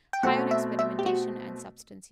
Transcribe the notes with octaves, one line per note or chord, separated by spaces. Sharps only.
G5
B2 A3 C4 F#5
E5
E5
G4
F#4